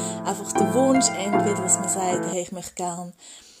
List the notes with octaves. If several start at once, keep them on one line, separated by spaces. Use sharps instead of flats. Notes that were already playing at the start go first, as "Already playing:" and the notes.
Already playing: A2 F3 A3
A2 F3 A3 G5
F5
A2 F3 A3 F5
E3 A3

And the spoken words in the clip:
Einfach der Wunsch, entweder, dass man sagt, hey, ich möchte gerne